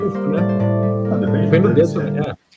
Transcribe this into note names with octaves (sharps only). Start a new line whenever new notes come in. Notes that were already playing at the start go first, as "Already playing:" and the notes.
Already playing: G3 F4 G4
A#3 C5
A2 D5
C5
A2 D5
G3
A#3
A2
D3
G3
A#3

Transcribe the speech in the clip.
ser curto, né? Ah, depende, depende, do dedo. dedo é.